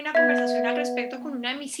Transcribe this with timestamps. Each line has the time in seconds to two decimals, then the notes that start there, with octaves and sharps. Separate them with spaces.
0.15 B3 E5 G#6